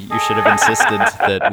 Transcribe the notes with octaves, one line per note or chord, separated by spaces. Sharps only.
G#4 A4 D#5